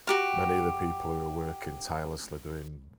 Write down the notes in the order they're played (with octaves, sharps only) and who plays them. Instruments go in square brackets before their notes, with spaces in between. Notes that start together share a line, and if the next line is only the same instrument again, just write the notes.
[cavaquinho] F#4 G4 A#4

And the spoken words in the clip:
many of the people who are working tirelessly doing